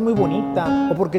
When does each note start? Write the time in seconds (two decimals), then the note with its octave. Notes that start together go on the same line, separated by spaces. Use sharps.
0.16 C#3
0.66 C#4